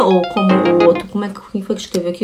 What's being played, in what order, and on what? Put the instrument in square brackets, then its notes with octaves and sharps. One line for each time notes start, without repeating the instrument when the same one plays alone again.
[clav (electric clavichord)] G#5
F5
D#5
G#2 D#3 G#3 C4 C5
A#3 A#4
G#3 G#4
F4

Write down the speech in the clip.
Ou como o outro, como é que quem foi que escreveu aqui?